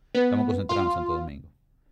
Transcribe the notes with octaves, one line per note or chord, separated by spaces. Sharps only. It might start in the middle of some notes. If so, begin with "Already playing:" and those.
B3
F4